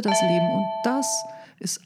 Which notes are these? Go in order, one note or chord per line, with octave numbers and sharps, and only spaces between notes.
E5 A5